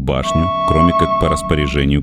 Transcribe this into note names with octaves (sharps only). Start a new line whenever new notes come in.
E5 C#6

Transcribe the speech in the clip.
башню, кроме как по распоряжению